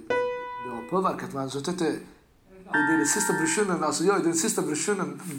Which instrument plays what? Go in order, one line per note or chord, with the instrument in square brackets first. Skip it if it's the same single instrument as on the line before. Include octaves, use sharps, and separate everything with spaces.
[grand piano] B4
[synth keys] A5 A#5 F6 G6 A6 A#6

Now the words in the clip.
det har påverkat mig. Så jag tänkte, det, det är den sista broschyren, alltså jag är den sista broschyren,